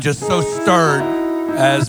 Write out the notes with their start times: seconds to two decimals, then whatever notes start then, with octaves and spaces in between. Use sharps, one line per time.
0.22 D#4 G#4
0.54 E4
0.85 D#4 F#4
1.00 E4
1.48 D#4 E4